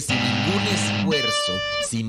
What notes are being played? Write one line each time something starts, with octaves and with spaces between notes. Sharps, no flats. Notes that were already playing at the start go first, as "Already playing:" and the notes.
G#2 G3
D5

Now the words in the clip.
sin ningún esfuerzo, sin